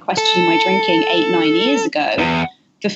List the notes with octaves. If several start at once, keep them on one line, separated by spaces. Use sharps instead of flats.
A4
E2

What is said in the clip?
questioning my drinking eight, nine years ago, the,